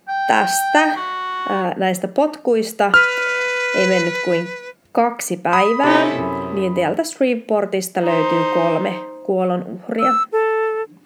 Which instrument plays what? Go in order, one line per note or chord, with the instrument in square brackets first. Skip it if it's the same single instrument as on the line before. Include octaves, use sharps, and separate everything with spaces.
[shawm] G5
F#4
[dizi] B4 [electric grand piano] F6
[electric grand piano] B5 D#6
[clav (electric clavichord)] C3 C#4 [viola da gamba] D#4 E4 A4
[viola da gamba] F#2
[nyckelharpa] D#4 C5
[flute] E6
A4